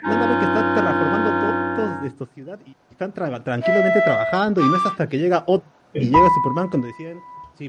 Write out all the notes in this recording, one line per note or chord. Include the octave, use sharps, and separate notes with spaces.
G2 F#3 C#4 D#4 F4
E5
D6
B5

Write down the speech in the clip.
una nave que está terraformando todos esta ciudad y están tra- tranquilamente trabajando y no es hasta que llega otro y llega Superman cuando deciden, sí,